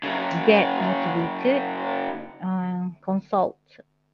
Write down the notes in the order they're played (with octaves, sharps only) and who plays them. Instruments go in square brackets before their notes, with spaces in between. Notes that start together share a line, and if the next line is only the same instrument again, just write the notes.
[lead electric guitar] F#2 C#3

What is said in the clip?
get motivated uh, consult